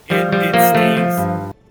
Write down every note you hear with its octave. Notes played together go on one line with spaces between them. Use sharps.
F3 G3
F3 G3
F3 A#3
F3 A3
F3
G2